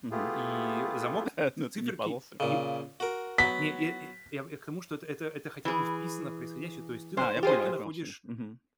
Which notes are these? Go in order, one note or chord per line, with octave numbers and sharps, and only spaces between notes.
A3 B3 E4 F4 G4 G#4
A#2 C#3
F#4 A#4
F#3 B3 B6
E3 G#4
C5
F4 G4 G#4 C5